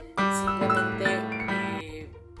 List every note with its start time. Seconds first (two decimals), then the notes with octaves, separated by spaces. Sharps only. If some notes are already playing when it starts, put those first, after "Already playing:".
0.18 G3 D6
0.47 E6
0.61 A2
0.70 E6
0.77 F#6
1.05 A2 A6
1.32 D7
1.40 C#7
1.48 G3 B6